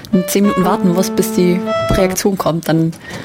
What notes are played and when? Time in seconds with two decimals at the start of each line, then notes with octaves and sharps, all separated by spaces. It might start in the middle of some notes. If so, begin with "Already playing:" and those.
0.13 D5
0.44 C#5
0.64 G#3
0.74 A3
1.67 E5
1.98 F#3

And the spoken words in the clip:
zehn Minuten warten muss, bis die Reaktion kommt, dann